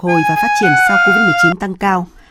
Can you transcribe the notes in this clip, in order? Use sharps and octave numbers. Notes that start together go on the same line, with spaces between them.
G#5
G#5
F#5
F5